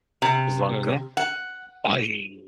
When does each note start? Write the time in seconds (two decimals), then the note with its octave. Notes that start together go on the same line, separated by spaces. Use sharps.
0.22 C3
1.17 F#5